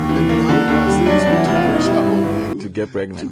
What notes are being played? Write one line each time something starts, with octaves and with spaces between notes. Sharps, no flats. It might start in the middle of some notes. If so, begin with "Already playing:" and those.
Already playing: D#2
E3
A#3
D3
D#2
G3
F#3 D4
D4
E2
E4
F1 E4
F4
B2 E4
D#4
G3 E4
G2
G1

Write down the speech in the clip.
And now you are saying he's putting pressure On on you to get pregnant.